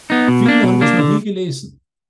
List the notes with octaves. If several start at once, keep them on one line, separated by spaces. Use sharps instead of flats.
B3 D#4
B2
A#3 D4
B2
A#3 D4
D3